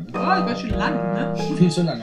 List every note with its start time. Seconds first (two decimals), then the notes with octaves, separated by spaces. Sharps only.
0.14 G2 F#3 D#5 D#6
0.69 A#2 E3 G3
1.39 A4 G#5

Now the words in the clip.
Ne? Oh, ganz schön lang, ne? Viel zu lang.